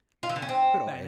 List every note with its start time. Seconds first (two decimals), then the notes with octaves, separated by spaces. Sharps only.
0.23 F4
0.29 E3
0.36 D3
0.42 C#4
0.49 C4